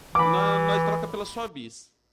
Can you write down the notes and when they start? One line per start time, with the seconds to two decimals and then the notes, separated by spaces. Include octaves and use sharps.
0.15 E3 B5 D6